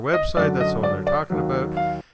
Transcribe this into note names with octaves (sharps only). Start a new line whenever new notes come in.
D#5
F#2 D3 F#3 D5
D#5
D5
D5
D#2 D#3 F#3
F5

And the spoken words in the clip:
website. That's the one they're talking about,